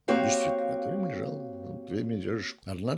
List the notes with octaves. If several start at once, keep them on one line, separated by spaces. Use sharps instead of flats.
A#3 C4 F#4 G4 C#5 F5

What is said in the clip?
Действительно, в это время лежало две медвежьи шкуры. Одна